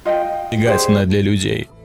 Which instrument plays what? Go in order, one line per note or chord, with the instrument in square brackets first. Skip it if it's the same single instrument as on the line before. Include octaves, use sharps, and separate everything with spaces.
[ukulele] F4 D#5 F#5 G5
D4 G4 G#4 C5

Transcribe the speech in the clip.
притягательно для людей.